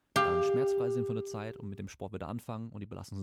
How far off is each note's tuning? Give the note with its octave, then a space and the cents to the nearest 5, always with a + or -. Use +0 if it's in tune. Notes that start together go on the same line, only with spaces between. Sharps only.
G4 +15 F5 -5